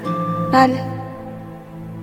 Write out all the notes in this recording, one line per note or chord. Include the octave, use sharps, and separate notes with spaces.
E3 F3 D4 D6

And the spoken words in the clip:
بله.